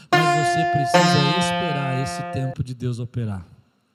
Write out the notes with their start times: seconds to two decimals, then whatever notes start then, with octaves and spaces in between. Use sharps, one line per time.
0.13 F4
0.94 F3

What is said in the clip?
Mas você precisa esperar esse tempo de Deus operar.